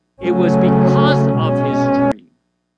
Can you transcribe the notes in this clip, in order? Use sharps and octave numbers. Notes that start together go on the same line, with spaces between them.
C#3 F#3 A3 C#4
B2 G#3 C#4